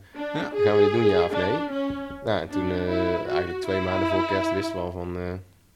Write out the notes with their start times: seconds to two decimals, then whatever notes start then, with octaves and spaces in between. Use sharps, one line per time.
0.16 D4
0.55 G#4
1.33 D4
1.72 C#4
2.50 D4
2.90 E4
3.29 F#4
3.67 E4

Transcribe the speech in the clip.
ja. gaan we dit doen ja of nee. Nou, en toen eigenlijk twee maanden voor kerst wisten we al van